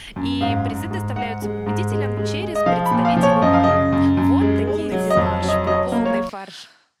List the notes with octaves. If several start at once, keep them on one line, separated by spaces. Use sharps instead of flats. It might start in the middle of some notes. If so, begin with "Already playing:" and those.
F#2
G#2 F5
G#2
G#2
G#2 F#5
G#3
G#2
G#3
G#3
G#3
D#5
F3 F5
B5
A#2
F5
F3
C#5
F#2 D#5
F5
C#3 D#5
F#2
F#2
G#3
G#3
F#3
D#5
F2
F#3
D#5
F#3 D#5
A#3
C#5